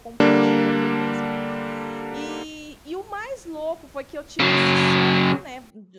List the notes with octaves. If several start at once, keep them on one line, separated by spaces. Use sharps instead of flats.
D3 G3 A#3 D4
C#3 F#3